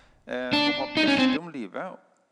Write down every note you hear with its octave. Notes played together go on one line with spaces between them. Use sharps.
D4
D#4
C#4
C4